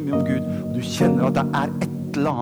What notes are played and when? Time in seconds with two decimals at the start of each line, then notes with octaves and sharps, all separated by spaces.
0.13 G2 D3 F#3 A#3 D#5
1.00 D3 F#3 A#3